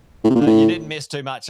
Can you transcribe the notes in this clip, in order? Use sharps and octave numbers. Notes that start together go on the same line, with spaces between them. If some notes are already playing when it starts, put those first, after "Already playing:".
A2
C3
A#2
D3
A2